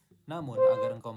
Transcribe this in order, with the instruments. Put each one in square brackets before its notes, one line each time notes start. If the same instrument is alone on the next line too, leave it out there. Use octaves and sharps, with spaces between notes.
[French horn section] C5